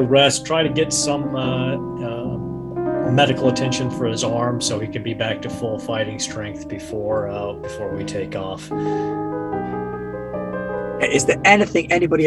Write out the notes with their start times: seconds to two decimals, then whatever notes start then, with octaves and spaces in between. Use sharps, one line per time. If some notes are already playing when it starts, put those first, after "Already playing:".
Already playing: C2 C3 D#3 C4
0.62 C2 C3 D#3 D4
0.82 D4
1.03 D4
1.23 C4
1.43 C2 C3 F3 B3
2.23 C2 C3 F3
2.76 F4
2.86 D#4
2.95 D4
3.04 G#1 G#2 F3 C4
3.25 D#4
3.39 B3
3.45 C4
3.66 C4
3.85 G#1 G#2 F3 C4
4.05 C4
4.27 C4
4.46 D4
4.67 G1 G2 D#3 D#4
4.86 D4
5.08 C4
5.27 D4
5.47 G1 G2 D#3 C4
5.68 B3
5.88 C4
6.28 D#2 D#3 D#4
6.49 D4
6.69 D#4
6.89 F4
7.09 D#2 D#3 G4
7.30 G4
7.36 G#4
7.63 C5
7.86 C5
7.90 G#1 G#2 D#3 B4
8.71 G#1 G#2 D#3 G#4
8.86 G#4
8.92 G4
9.12 G#4
9.32 B4
9.52 B1 B2 G4
9.73 G#4
9.93 G#4
10.13 C5
10.33 B1 B2 D5
10.53 C5
10.69 G#4
10.73 B4
10.88 B4
10.94 G#4
11.13 D2 C3 D#3 G4
11.95 D2 C3 D#3